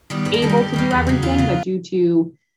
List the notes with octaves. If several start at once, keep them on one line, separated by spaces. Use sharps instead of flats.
D#3 G3 B3
G2 B4
A#4
D#3 G3 A#3 A4
G4
G2
D#3 G3 A#3
E2
C#3 F#3
E2 F4
C#3 F#3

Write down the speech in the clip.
able to do everything, but due to